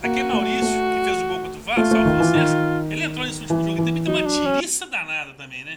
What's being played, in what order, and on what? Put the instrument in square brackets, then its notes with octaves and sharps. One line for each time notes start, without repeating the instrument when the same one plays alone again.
[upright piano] A#3 [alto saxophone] F#4
[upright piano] A3
A3
[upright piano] A3 [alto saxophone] F4
[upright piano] A3
D#3
E3
D#3
E3
E3
[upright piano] F#3 [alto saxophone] D#4
[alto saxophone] D4
C#4